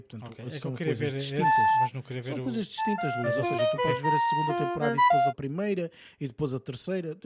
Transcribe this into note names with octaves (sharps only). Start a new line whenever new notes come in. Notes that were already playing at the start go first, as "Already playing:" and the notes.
A5
A5
F5
D5
F4
D#5
B4
A#5
F4
A#3
B5
F5